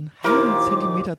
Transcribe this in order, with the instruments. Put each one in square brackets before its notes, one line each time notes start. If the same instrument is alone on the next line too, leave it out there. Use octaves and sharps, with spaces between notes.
[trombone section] D#2 [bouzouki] A#2 F3 [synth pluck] E4 A#4 [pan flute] D6